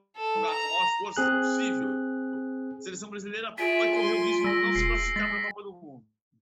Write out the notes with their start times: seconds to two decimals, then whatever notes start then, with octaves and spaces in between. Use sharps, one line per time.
0.16 A4
0.49 A#5
1.17 C4 G#4 F#6
3.58 F4 G#4 E5 B6 D7
3.94 G#5 C6
4.44 G3 G#4 E6 A#6
4.76 E1 E6 C7
5.16 G#3 A6 B6